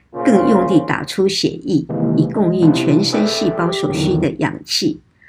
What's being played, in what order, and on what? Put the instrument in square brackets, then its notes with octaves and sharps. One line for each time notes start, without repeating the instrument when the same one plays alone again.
[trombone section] A#2 C#3 F4 A#4 C5
[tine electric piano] C3 D#3 E3 G#3 A#3
G#3
C3 B3 C4 D4 E4 F4
G#4 A4 B4 D5 E5 G5
G4
E2 A2 D3 D#3 F#3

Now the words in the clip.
更用力打出血液。以供应全身细胞所需的氧气，